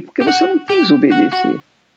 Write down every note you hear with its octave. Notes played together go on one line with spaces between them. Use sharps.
G4
F#4
G4
F#4
F#4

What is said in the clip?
Porque você não quis obedecer.